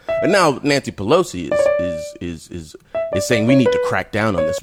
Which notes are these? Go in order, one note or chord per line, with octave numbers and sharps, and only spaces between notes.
E5
D5
C#5
D5
E5
D5
D5
C#5
B4
C#5